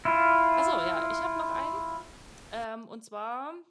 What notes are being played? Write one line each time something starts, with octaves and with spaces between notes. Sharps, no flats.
E4 F4